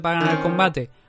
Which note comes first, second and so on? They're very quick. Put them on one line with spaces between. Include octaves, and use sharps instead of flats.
D#3 C#4 C4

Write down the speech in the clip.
para ganar el combate?